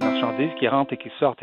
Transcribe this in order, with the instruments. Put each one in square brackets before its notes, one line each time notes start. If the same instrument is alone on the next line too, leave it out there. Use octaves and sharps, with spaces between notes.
[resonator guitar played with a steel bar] C4 E4